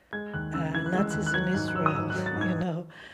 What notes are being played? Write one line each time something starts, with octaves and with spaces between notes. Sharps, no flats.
G#3 G#6
D#2 F#6
C#3 E6
E3 G#6
F#6
G#3 E6
D#2 F#6
F#6
F#3 G#6
G#2 F#6
F#6
F#3 E6
D#6
G#2 E6
F#3 F#6
A6
G#2
G#6